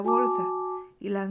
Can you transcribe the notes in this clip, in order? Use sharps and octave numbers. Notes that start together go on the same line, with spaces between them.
F#4 G#5 A5 D6